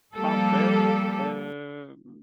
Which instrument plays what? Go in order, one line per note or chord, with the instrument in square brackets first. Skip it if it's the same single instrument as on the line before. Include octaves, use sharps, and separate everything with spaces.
[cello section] F3 G3 A#3 G4 A4